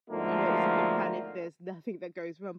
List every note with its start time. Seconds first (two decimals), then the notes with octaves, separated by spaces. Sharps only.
0.10 G#2 B2 D3 F3 A3 A#3